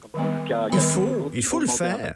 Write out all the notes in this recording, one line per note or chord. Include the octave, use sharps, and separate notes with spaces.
D#3 G3 B3
D#3 G3 B3